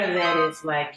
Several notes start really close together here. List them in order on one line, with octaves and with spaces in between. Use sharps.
E6 C6 G6 D#6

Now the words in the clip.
of that is like